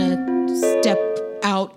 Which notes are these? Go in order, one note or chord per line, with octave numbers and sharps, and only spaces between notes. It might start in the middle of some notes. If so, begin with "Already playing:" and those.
Already playing: C4
F4
A4 C#5 D#5